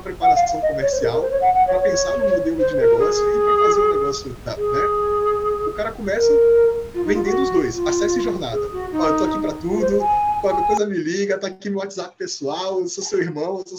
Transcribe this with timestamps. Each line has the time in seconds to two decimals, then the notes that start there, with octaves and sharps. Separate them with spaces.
0.22 F#5
0.35 F5
0.62 D#5
0.81 C#5
0.91 C5
1.01 A#4
1.11 A#4
1.21 C5
1.31 C#5
1.41 F#5
1.54 F#5
1.67 C#5
1.80 C#5
2.59 C5
2.79 A#4
2.98 G#4
4.57 G#4
6.15 A#4
6.94 F4
7.04 D#4
7.14 F4
7.24 F#4
7.74 F4
8.52 G#4
8.72 F#4
8.92 D#4
9.71 F4
9.81 C5
10.01 G#5
10.50 G#5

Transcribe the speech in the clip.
preparação comercial para pensar no modelo de negócio e para fazer o negócio da, né? O cara começa vendendo os dois, acesso e jornada. Ó, eu tô aqui para tudo, qualquer coisa me liga, tá aqui meu WhatsApp pessoal, eu sou seu irmão, eu sou